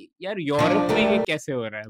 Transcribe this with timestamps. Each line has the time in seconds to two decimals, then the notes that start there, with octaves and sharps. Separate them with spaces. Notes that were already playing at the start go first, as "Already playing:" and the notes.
0.59 F3 D4
0.89 G3 A3 A#4